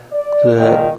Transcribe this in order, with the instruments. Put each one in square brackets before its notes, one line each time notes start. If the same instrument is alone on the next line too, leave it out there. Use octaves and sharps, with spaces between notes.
[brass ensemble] D5
C#2 A#2 D#3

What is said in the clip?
które